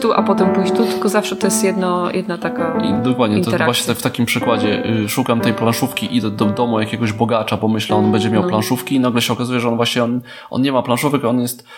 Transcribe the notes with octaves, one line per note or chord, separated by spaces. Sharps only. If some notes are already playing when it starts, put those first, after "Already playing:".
Already playing: C4
A3
F#3
G3
F#3
A3
B3
C4
A3
B3
C4
B3
C4
G3
G3
F#3